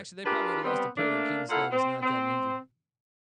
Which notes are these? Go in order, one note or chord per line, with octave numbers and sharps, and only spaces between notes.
D4 F4 G4 G#4 A#4 B4
G3 B3 C4
A3 A#3 D4
A#2 E4 A4 F5 F#5
C4
C4